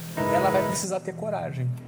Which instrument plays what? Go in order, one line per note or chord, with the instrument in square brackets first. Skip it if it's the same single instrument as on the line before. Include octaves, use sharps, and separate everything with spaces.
[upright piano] F#1 G#2 [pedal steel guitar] G#3 D#4 [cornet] E4 [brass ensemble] B4